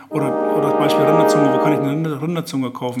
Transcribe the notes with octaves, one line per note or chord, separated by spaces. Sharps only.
G#3 A#3 D4 D#4 G4 G#4